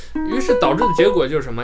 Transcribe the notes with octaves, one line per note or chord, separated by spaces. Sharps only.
D#4
F#4
B4
D#4
B5
B4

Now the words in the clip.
于是导致的结果就是什么？